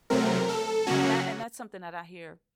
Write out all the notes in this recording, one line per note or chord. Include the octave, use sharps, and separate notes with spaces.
C3 F#3 A3 C4 A#4
A4
C#3 F#3 A#3 C#4 F#4